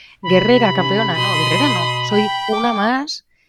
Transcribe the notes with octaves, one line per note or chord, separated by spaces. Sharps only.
C3 B5
C#4
B2 C6 D#6
G5
D6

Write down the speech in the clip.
guerrera, campeona. No, guerrera no. Soy una más